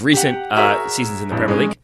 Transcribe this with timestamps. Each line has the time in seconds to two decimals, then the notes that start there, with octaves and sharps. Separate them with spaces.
0.13 G4 F#5
0.56 F#4 G#4 A#4 C#5 E5
1.31 A1 G2
1.48 G#3 C#4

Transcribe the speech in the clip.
recent uh, seasons in the Premier League.